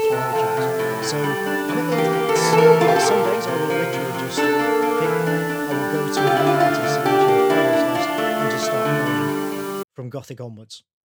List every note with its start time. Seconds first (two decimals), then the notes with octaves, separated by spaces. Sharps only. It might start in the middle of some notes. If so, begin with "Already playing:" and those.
Already playing: A4
0.12 C3
0.35 F3
0.57 C3
0.79 A2
1.02 A2
1.24 G3
1.46 D4
1.69 E3
1.92 A#3
1.98 G4
2.13 A#3
2.29 A4
2.35 E3
2.53 A4
2.58 A3 A#4
2.80 A#2 F4
2.88 G4
2.96 A4
3.02 A#2 A#4
3.25 A#2
3.47 C3
3.70 F3
3.93 C3
4.14 C3
4.37 D4 A4
4.59 A#3
4.82 A#3
5.04 E3
5.26 D4
5.49 D4
5.71 G3
5.94 D4
6.16 D3 G4
6.27 F4
6.37 D3 E4
6.47 F4
6.60 A3 F4
6.83 D3
7.05 D4 G4
7.28 A#3
7.50 D4 E4
7.73 D4
7.95 D4 F4
8.18 A3
8.39 A3
8.62 A3
8.85 D3
9.06 G3
9.29 G3
9.52 G3